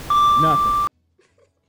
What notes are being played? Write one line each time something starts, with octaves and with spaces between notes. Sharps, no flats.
D6